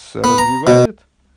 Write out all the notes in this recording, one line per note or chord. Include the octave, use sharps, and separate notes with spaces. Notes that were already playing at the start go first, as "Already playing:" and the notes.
B3
A#5
B2